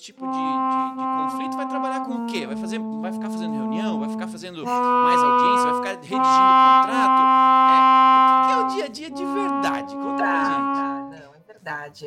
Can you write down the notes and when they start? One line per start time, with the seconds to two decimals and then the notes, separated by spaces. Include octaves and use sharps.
0.20 C4
0.94 C4
1.32 C4
1.69 C4
2.06 A#3
2.42 A3
4.66 B3
6.13 C4
6.88 C4
9.10 C#4
9.84 C#4